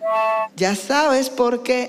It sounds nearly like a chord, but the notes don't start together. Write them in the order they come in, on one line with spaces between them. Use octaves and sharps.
E5 C#6 A5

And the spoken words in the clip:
Ya sabes por qué.